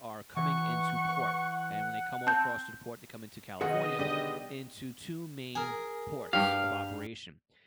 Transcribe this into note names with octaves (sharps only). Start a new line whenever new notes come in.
E3 F#5 C#6
C4 A5 G6
B2 D#3 G#4 D#5 F#5
D3 G3 D4 G4
G#4 A#4
G2 G3 G4 F5